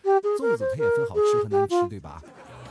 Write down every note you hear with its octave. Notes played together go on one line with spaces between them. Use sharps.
G4
G#4
A#4
C5
A#4
G#4
G4
F4